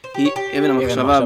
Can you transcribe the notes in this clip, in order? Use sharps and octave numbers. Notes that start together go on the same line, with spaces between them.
C5
G4
C#5
G4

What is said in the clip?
היא אבן המחשבה.